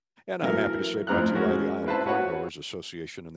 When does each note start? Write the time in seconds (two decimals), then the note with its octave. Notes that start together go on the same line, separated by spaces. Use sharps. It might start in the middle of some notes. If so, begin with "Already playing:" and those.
0.42 E3 F#3 A4 A#4 E5
1.07 F2 A2 C4 A#5 F6 F#6
1.35 G#3 C#4 F#4 A#4
1.86 C4 E4 B4 C5 E5 A5
2.06 F#4 B4 C#5 F#5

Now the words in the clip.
And I'm happy to say brought to you by the Iowa Corn Growers Association and